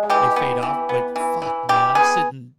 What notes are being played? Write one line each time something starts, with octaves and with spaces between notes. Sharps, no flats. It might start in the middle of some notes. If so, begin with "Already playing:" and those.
Already playing: G#3
E3 G4
B3
E3
B3
E3
E3
E3 G4
B3 G#4